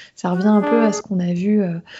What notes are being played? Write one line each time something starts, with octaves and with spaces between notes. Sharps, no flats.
F#4
G4
G#4
D4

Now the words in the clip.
Ça revient un peu à ce qu'on a vu euh,